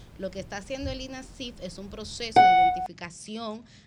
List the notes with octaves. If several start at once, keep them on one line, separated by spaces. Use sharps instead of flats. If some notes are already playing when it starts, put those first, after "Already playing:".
F#5